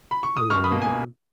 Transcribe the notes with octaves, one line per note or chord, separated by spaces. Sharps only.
B5
C#6
D#6
C#2 C#6 F6
B5 D#6
B2 A#3
G#5